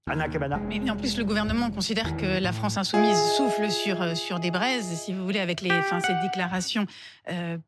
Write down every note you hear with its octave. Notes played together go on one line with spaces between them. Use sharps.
D#2
F1 G#3
E2 D#3 E3
A2
F4 G#4 D#5 E5
G4
F#5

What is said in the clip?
Anna Kabana. Mais en plus, le gouvernement considère que la France insoumise souffle sur euh, sur des braises, si vous voulez, avec les, enfin cette déclaration